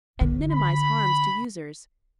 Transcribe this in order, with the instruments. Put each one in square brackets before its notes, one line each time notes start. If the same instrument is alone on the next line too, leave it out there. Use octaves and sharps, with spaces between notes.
[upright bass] D3
[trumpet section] B5